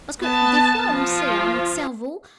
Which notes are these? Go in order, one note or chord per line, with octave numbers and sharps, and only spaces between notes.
B3 A5
F3 F4